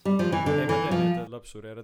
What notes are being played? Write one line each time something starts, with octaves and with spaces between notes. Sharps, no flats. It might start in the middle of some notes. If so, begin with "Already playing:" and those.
G3
F3
E3
D3
E3
F3